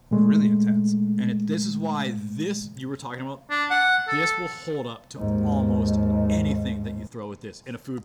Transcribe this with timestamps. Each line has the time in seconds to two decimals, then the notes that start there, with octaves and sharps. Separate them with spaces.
0.11 A#2 G#3 A3
3.50 D4
3.71 F#5
4.07 A4
5.17 D#2 G#2